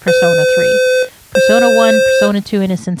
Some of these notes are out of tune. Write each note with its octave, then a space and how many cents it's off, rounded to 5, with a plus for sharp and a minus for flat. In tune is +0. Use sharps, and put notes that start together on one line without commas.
C5 -45
C5 +10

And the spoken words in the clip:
Persona 3. Persona 1, Persona 2 Innocent